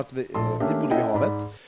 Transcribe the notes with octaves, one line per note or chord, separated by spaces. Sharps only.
A#1 A4 C6
A3 A#3 C#4 D4 G4 E5
C#4 E4 A4 D#5 F#5 G5
G#2 D5 B5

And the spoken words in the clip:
att vi, eh, vi bodde vid havet.